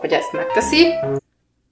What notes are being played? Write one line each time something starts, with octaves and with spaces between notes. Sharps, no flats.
B5
C5
A#5
C#2
E5
C#3